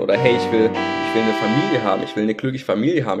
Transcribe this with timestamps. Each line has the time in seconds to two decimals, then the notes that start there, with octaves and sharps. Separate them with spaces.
0.11 G2 F#3 B3 D4 F#4 A#4
0.74 E4 G4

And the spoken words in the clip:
Oder hey, ich will, ich will eine Familie haben, ich will eine glückliche Familie haben,